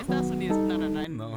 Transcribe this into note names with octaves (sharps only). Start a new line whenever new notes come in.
D#3 F#3 B3 F#4
G3 D#4 A4